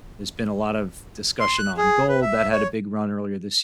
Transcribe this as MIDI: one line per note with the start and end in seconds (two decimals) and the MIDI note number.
1.40 1.58 84
1.58 1.72 90
1.77 2.06 68
2.09 2.20 71
2.22 2.48 76
2.52 2.67 73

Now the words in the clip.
There's been a lot of discussion on gold that had a big run earlier this